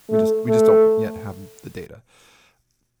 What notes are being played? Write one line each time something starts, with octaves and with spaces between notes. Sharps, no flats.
A3
A3